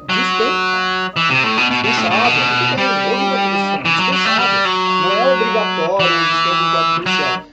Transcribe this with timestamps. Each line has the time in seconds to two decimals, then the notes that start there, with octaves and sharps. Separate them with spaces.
0.09 F#3
1.16 E3
1.30 C3
1.44 A2
1.58 B2
1.71 B2
1.84 B2
1.98 A2
2.11 A2
2.24 B2
2.78 G3
3.85 E3
3.99 F#3
4.12 F#3
4.25 A3
4.39 G3
4.65 F#3
5.99 E3
7.06 F#3